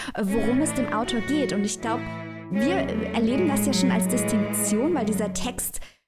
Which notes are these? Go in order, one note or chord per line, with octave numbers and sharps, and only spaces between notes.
A2 E3 C#4
D4
A2 F#3 F#4
A2 E3 E4
E2 C#3 F#3 C#4
A3
A2 F#3 G#3
F#3
A2 E3 G#3
F#2 D3 F#3